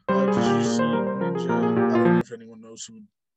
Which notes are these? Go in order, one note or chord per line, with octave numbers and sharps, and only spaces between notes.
G3 C5
G#4
A#2
G4
A#2 G#4
C5
G3 A#4
C5
F3 A#4
G#4
A#2 A#4
G#4
A#2 G4
F4
F3